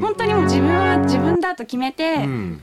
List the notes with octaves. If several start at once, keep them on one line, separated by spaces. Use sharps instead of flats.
F#2 C#3 F#3 F#4
C#4 C#5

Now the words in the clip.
本当にもう自分は自分だと決めて、うん。